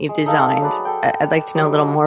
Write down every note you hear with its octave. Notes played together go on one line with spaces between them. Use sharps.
G#3
D#4 A4 F5 A5
F#3 G#4 B4 D5
A4 G5
F#3 G3 D#4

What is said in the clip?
you've designed. I'd like to know a little more